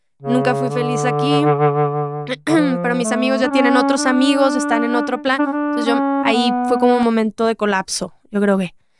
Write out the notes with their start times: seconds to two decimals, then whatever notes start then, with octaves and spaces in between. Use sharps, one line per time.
0.22 C#3
0.69 D3
2.48 D3
2.57 F3
3.04 A3
3.43 D4
3.51 C#4
3.98 D4
5.39 D4
5.46 C#4
5.52 D4
5.86 C#4
6.23 C#4
6.33 B3
6.80 B3